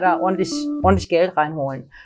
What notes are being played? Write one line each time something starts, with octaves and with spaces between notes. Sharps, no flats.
E4
D4
F2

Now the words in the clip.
da ordentlich, ordentlich Geld reinholen.